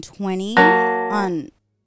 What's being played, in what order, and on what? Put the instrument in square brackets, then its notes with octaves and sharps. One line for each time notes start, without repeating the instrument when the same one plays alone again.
[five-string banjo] F#3 A#3 [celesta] A5 A#6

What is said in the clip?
20 on